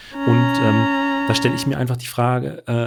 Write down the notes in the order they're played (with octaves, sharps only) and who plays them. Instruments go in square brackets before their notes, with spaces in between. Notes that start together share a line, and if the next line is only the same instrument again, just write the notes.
[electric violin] C#4 A#5